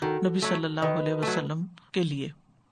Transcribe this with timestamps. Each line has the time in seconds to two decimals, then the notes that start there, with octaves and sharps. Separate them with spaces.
0.02 D#3 F#4 A4
0.42 F#3 A3
0.82 D#3 B4 D#5
1.23 F#3 A3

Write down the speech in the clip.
نبی صلی اللہ علیہ وسلم کے لیے.